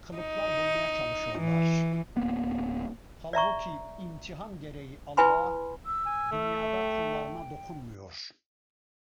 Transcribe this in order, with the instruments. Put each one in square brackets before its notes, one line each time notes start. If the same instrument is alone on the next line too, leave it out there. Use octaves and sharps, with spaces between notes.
[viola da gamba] D#4
E3
[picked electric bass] D1 A#3 B3
[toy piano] D5 E5 A#5 C#6
E4 B4 G#5 B5 C6
[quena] E6
[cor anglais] G#5
A3
[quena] G5